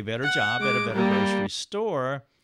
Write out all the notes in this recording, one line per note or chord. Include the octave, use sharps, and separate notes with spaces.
F#5
G#3 D6
G3 A#3